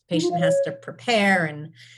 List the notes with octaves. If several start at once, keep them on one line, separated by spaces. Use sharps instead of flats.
D#4
F4
F5
C#5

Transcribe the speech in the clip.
patient has to prepare and